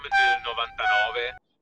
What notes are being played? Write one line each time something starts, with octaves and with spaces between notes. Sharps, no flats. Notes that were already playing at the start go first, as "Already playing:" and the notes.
G5
F#5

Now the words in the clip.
nel 99